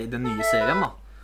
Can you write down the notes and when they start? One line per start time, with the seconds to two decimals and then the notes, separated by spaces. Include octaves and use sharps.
0.24 A4
0.39 E5
0.60 B4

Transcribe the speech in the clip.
i den nye serien. da